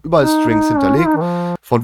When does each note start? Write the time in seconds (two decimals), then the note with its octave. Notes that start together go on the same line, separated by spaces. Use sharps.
0.20 D#4
0.49 D#4
0.78 C#4
0.97 F4
1.07 D#4
1.16 D#3
1.22 F3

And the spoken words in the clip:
überall Strings hinterlegt, von